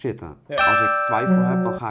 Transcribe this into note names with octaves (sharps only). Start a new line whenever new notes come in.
D5 G5 E6
F#3